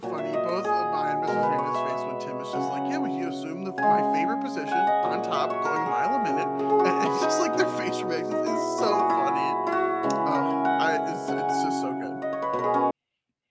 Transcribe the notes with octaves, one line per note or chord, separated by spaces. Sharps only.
A#2 F#3
E5
D#5
D#5
G#4
B2 G#3 A#4
B4
C#5
E5
E5
C#3 F#3 F#5
C#3 G#3 G#5
F#5 G#5
D#5
A#2 F#3
E5
C#5
A#4
A#4
G#4
C#3 F#3
G#4
G#4
F#4
G#4
B4
D#4
B2 F#3
D#4
E4
A#2 F#3 F#4
G#4
F#4
E4
E4
F#4
C#3 E3 G#3
A#4
G#5
F#5
C#3 F#3 F#5
G#5
F#5
D#5
C#5
B4
B2 F#3 B4
A#4
G#4
C#4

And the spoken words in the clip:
funny. Both mine and Mrs. Hernandez's face when Tim is just like, "Yeah, would you assume the my favorite position on top, going a mile a minute?" And it's just like their facial reactions is so funny. Oh, I it's it's just so good.